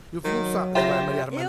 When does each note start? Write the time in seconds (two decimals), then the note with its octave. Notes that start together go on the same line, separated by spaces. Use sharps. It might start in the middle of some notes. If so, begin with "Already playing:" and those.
0.24 D#3 F#3
0.75 F4 G4 C5 E5 A#6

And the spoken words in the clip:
Eu vi um sapo. Vai a Maria Armanda.